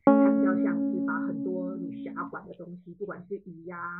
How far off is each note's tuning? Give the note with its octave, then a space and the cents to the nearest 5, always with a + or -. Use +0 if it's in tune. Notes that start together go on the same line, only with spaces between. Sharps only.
A3 +0 C#4 +0